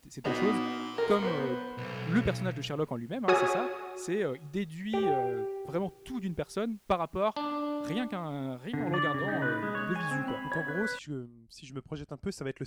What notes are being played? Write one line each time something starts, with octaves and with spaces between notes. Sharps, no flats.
B3 D#4 F#4 A#5 C6
A#4
B3 B4 C5
B1
F#4 C#5 G#5 D#6
G4
D4
D3
D5
C#3
D#4
B4
G#3
C#5
G#5
C4
B5
C#5
B4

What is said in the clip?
telle chose. Comme le personnage de Sherlock en lui-même, hein, c'est ça. C'est il déduit vraiment tout d'une personne par rapport rien qu'un rien qu'en le regardant euh, de visu quoi. Donc en gros, si je, si je me projette un peu, ça va être le